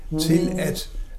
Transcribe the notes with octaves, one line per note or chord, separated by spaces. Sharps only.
D#3
E3
F#3